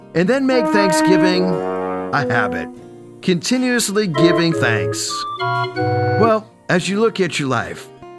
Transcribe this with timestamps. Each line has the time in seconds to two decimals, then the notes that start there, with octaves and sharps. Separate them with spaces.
0.52 D#4
1.33 F#2
2.19 B3
4.15 E4 F4 A4 D#5 E5 C6
4.52 A2 G#4 C#5
5.09 D6
5.40 B2 F5 B5 C#6 F6
5.76 G#2 B2 B4 F#5 F#6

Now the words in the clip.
And then make Thanksgiving a habit, continuously giving thanks. Well, as you look at your life,